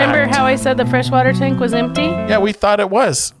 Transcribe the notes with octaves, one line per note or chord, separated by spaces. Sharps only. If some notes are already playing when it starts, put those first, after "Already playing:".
Already playing: C5 E5
A2
A2
A2
B2
B2
F#3
C4
E3 E5
F#2 C5 E5
A3